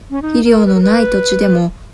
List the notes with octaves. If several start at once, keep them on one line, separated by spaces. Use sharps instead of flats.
C#4
D#4
A#4
B4
A#4
B4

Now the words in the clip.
肥料のない土地でも